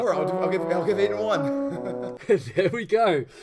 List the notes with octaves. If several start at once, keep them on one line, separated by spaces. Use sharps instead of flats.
F#3
E3
G#2
C#4
B2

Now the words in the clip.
more. I'll do. I'll give. I'll give eight and one. there we go.